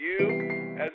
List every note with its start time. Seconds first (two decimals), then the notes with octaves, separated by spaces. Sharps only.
0.19 C3 E3 G3 B3 D7
0.29 C7
0.40 B6
0.50 C7